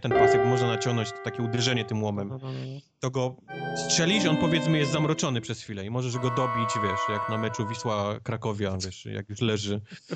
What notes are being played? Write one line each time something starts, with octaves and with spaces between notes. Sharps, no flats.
G4 F5
B1 C#3 E3 G5
B2 D4 D#4 C5
E2 E4
D#4 B4 E5 B5 C#6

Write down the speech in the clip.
Ten pasek można naciągnąć, to takie uderzenie tym łomem, to go strzelisz, on powiedzmy jest zamroczony przez chwilę i możesz go dobić, wiesz, jak na meczu Wisła-Krakowia, wiesz, jak już leży